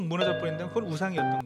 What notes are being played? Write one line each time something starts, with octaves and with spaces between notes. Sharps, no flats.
G#1 B4 D#5
C3 G5